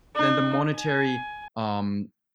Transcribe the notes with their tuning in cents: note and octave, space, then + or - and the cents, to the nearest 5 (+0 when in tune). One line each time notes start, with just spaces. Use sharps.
D#4 -45
G#5 +15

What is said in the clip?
then the monetary um,